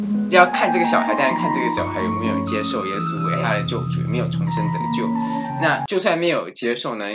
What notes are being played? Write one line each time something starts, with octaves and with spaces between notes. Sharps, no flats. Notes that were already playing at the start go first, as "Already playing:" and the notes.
Already playing: G#3
B3
A#3 G#5
G5
A#3 G#5
D#4 A#5
D#4 C6
B5
F3 A#5
B5
F3
G2 C#6
A3
C#4
G2 D#6
A3 D#6
E3 E6
E6
C3 D#6
F2
C3
E3
C3
E3
A#5
C#3 B5
A#3
C#4
A5
C#4 A#5
G5
C#3
G#5